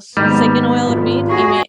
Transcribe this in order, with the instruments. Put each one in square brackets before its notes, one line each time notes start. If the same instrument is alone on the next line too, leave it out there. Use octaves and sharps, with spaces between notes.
[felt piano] G#2 D#3 D#4 [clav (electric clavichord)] G3 [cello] A#3 B3
[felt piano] G#1 F4
[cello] F#4 G#4 [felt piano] C#6 A#6